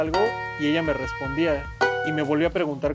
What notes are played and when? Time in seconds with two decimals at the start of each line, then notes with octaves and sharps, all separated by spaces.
0.14 F#3 A#4 A#5
1.81 G4 B4 F#5